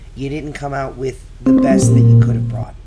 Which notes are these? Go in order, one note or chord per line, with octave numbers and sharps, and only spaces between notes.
C4
C4
G3
A#2